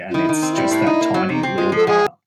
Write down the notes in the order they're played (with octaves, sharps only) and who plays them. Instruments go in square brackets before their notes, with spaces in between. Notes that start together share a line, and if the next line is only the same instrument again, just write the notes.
[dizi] F4
[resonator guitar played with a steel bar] D#3 [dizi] E4
[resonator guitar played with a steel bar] D#3 [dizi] D#4
[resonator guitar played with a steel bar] C4
[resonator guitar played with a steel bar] G3 [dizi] E4
[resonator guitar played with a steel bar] A2
D#4
A#3
F#3
[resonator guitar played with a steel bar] C3 [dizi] D#4
[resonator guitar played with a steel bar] C4
[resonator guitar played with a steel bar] G#3 [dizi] F4
[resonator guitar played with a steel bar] F3 [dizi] A4
[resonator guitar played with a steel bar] G#3 [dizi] G#4